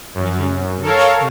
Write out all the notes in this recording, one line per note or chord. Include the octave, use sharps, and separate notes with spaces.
F#2
A4 A#4 C#5 F5